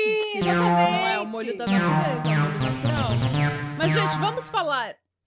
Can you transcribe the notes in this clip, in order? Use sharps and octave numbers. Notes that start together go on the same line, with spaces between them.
F3
G3
F3
D#3
D#3
D3
C3
A#2
A2
A#2
C3
D3
D#3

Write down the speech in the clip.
Sim. exatamente. Não é o molho da natureza, é o molho natural. Mas, gente, vamos falar.